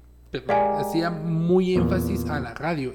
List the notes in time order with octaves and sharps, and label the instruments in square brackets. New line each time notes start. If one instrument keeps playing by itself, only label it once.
[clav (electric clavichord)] G#3 G4 A#4 [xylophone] D5 F5 G#5
[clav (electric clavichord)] E2 A#2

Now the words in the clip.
perdón, hacía muy énfasis a la radio